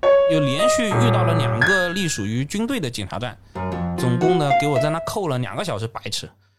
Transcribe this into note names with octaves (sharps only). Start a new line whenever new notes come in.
C#5
D#5
D#1
G#6
F#2
F2
F3
F#4
F5
E5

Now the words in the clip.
又连续遇到了两个隶属于军队的检查站，总共呢给我在那扣了两个小时白吃，